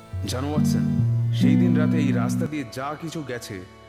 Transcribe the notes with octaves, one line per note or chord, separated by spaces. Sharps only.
F#2
D3 G3 A#3
A#2
F#3 B3